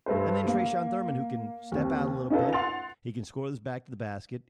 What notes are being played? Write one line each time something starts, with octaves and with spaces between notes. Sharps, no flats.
G2 A4 B4 C5
A#3
D#2 C4
C#4 D#4 F4 A4 B4
F#5 C6 A6 F7